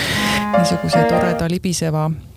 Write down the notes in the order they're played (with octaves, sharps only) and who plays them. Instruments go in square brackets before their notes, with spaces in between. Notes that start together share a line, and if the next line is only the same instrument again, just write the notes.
[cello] G#3
[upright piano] D5 F5
[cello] A#3 [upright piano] D5 F5
[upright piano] D#5 G5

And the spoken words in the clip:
niisuguse toreda libiseva